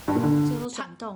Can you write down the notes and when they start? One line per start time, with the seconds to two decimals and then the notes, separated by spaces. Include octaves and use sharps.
0.08 G2
0.15 A#2
0.23 D3